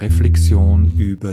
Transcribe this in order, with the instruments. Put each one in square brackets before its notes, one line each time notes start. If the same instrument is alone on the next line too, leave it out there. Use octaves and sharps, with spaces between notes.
[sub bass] E2